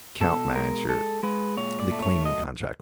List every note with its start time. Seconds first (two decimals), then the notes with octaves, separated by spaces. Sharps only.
0.21 B2 A4
0.55 G#3 A#4
0.89 G#3 A4
1.23 G#3 B4
1.57 A#2 C#5
1.80 D5
1.92 A3
2.02 C#5
2.25 F#3 D#5